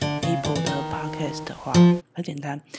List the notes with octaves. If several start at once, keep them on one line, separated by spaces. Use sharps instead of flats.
D3
C#3
D3
E3
D#3
F3